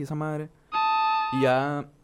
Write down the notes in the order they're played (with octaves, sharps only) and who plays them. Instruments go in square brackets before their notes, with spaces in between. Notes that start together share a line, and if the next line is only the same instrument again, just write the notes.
[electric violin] A5 D#6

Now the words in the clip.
y esa madre. Y ya,